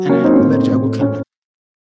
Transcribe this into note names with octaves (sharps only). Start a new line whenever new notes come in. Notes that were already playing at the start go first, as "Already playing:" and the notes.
Already playing: F#3
A#3 C#4
C4 D#4
C#4
A2 C4
A2
C#4